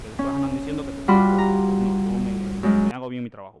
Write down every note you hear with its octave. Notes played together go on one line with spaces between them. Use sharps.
C#4
G3 F4 F#4 B5 C6 D6
A#5
F#2 G#3